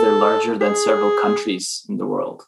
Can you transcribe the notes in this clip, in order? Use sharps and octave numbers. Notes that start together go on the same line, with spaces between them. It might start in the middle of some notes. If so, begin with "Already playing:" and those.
Already playing: A4
G#4